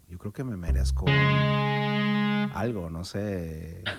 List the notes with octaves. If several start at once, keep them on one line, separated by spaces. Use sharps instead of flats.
C2
C#3 G#3